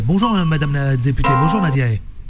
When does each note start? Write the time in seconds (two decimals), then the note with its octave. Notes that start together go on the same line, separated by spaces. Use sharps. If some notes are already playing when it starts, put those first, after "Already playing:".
0.23 C#6
1.24 C4 A#4 C5 F5 B5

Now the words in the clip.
Bonjour, hein, Madame la députée. Bonjour, Nadia Hay.